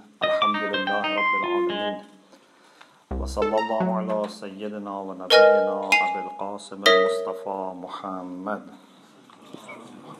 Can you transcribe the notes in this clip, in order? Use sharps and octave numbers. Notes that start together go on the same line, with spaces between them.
D#5
D6
D#4
C5
G5
D#4
C6
F4
G#3
C2
A4
A#5
F#3
A#4 B4 D#5 G#5 F6 A#6
G#5 C7 D#7 F7
A#4 C#5 E5 D#6 A#6 B6